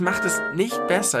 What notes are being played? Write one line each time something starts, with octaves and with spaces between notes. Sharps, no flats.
D#2 G#3 A3 G#4 A#4 F6
C#3 A#3 B3 D#4 D5